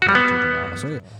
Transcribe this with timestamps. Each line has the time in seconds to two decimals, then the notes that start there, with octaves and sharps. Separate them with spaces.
0.02 F#4
0.09 G3
0.15 B3